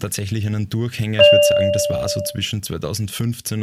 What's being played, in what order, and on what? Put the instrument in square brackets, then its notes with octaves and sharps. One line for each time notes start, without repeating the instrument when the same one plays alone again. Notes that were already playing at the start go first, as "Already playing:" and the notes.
[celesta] D5 F7